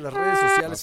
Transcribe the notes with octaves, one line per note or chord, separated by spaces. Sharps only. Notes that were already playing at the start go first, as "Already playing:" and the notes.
G4